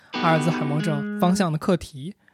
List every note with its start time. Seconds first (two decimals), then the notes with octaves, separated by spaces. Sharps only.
0.14 B3 D#4 F#4 G4 A4 B4
0.80 G#3